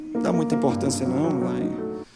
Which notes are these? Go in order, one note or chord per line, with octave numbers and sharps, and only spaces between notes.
A#3
A#3
A#3
G2
G2
F#3
F#3
F#3
D#4
A3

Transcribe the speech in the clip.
dá muita importância não, vai,